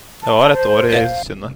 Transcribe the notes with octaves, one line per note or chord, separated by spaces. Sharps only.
A5
C5
F5